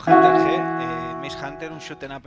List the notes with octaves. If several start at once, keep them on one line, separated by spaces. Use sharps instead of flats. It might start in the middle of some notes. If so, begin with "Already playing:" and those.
E3 F#4